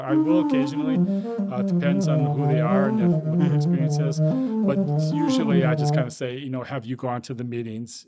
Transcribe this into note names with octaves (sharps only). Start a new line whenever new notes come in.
D#4
D#4
D4
C4
D4
D4
C4
F3
G3
A#3
G3
G3
F3
F3
G3
D#3
D3
D3
D#3
G3
A3
F3
D#3
D#3
F3
D3
F3
D#3
D3
D#3
D#3
C4
A3
G3
G3
D3
D#3
D4
C4
A3
F3
D#3
D3
D#3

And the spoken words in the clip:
I will occasionally. Uh, depends on who they are and if what their Mhm. experience is. But usually, I just kind of say, you know, have you gone to the meetings?